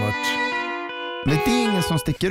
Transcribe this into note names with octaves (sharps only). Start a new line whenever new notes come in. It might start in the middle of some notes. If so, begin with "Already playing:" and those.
Already playing: B3 B4
D4
F4
B4
F#4 G#4
B4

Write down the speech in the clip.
varit, det är ingen som sticker